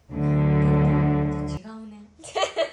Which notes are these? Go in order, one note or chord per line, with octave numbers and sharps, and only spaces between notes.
D2 D3 F#3